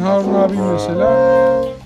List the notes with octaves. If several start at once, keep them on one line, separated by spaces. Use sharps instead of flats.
F#3 G3 A3 B3 C4 F#4
G#2
A#3 C#4 A#4 C5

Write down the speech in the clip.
Harun abi mesela